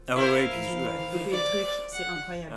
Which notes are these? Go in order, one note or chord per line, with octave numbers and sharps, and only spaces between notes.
E4 A#4 C5 F5
D5
F#5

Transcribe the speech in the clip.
Ah ouais, ouais, et puis Ils je- ont ouais. le truc, c'est incroyable.